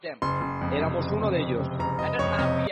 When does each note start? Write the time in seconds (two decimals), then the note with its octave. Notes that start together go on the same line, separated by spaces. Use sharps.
0.22 F#1 C6
0.41 F#1
0.61 F2
0.80 C3
1.00 F#1
1.21 F#1
1.40 F2
1.60 C3
1.79 F#1 A#5
1.99 F#1 D#5
2.19 F2 C#5
2.39 C3 D#5